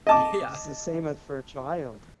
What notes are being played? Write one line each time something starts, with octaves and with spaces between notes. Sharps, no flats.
D#5 A5 D6